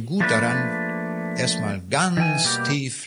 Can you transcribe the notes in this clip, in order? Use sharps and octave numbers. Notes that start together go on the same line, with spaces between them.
F3 A3 A#3 D4 B4
D#3 E3 G5 G#5
B2 G3 A#3 G4